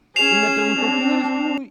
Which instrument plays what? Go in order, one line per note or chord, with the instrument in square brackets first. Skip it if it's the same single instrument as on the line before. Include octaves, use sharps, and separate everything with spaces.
[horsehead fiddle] C#4 G#4 [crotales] C7 E7 F7
[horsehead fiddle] C4 D4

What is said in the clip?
Y me preguntó, ¿quién eres tú?